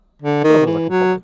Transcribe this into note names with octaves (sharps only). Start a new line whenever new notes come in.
D3
D#3
E3
F#3